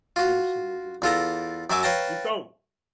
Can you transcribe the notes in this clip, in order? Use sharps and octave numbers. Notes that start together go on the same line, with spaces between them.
F4 F#4
E2 F4 A4 A#5
F#2 F#3 F#4 E5 G#5 D6
B4 C#5 F5 G5 A5 A#5